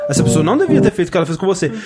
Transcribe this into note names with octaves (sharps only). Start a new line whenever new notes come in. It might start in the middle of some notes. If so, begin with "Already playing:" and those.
Already playing: D5
A#2 F#3 A#3
C3 D#3 G3 A#3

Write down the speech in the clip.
Essa pessoa não devia ter feito o que ela fez com você.